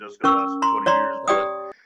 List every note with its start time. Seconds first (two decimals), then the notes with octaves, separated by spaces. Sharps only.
0.24 C#4 A#4 C#6 E6
0.62 A#5 C6
0.86 C#5 D5 A#5 C6
1.28 G4 D5 G5 D#6